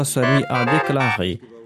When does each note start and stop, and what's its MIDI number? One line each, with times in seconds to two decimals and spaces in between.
0.22 0.38 64
0.22 0.38 73
0.22 0.38 74
0.22 0.38 76
0.22 0.38 84
0.22 0.38 90
0.41 0.53 77
0.54 0.64 72
0.54 0.64 78
0.54 0.64 83
0.54 0.64 86
0.54 0.64 89
0.66 0.81 68
0.66 0.81 70
0.66 0.81 72
0.66 0.81 73
0.66 0.81 77
0.66 0.81 81
0.83 0.93 65
0.83 0.93 67
0.83 0.93 72
1.00 1.15 78
1.00 1.15 79
1.00 1.15 81
1.00 1.15 82
1.00 1.15 85
1.00 1.15 86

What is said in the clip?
lui a déclaré